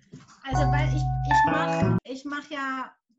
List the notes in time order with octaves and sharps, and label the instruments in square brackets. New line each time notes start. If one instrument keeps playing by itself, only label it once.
[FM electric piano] A1 C3 F#5
[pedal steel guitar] A5
E3 C#4
[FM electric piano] A#2 E3 F#3